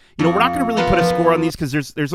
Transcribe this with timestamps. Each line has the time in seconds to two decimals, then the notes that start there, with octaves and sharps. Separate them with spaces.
0.19 F2
0.77 B3 F4 A#4 B4
0.98 F3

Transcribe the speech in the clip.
you know, we're not going to really put a score on these because there's there's